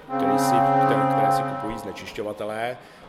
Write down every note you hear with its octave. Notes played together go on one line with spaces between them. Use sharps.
C#3 C4